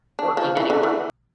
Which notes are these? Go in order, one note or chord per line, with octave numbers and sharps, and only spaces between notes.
D4
F3
E3
D3
E3